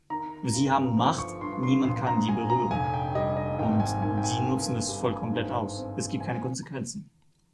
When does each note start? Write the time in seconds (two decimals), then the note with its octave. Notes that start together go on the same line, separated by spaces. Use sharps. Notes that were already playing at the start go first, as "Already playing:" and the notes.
0.10 D#3 A#5
0.53 G1
0.97 F3
1.18 C#6
1.41 G2 C6
1.63 C6
1.84 A#1 C6
2.07 A#5
2.28 A#1 G#5
2.50 A#5
2.71 F1 G#5
2.94 G5
3.15 G3 D#5
3.37 D#5
3.58 G#1 G5
3.80 G#5
4.02 D#3 G#5
4.18 G5
4.24 G#5
4.45 G1
4.89 G3
5.32 G#2
5.76 C4
6.20 F3 G#5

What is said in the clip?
Sie haben Macht, niemand kann die berühren. Und die nutzen das voll komplett aus. Es gibt keine Konsequenzen.